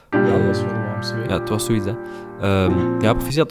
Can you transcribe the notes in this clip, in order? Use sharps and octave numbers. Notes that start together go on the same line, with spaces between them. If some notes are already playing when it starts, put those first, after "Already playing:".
A#2 G3 D4 G4
A#2 F3 C4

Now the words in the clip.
Ja, dat was Ehm, voor de warmste week. Ja, het was zoiets, hè. Ehm, ja, proficiat.